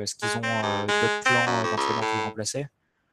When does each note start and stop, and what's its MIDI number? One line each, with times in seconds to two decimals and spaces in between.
0.23 0.35 56
0.43 0.58 60
0.62 0.82 43
0.88 1.17 56
1.26 1.44 60
1.47 1.64 42
1.64 1.77 41
1.77 2.00 37
2.01 2.27 45